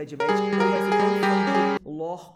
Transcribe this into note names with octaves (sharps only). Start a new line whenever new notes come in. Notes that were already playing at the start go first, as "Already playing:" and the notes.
A#4
G3 G#4
G3
A#4
G3
G#4
G3
G3 G4
C#4
G#4